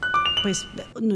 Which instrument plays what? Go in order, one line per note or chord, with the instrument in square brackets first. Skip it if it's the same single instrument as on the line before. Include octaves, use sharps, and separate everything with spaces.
[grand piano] F#6
D6
F7
F#7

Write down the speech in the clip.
pues, no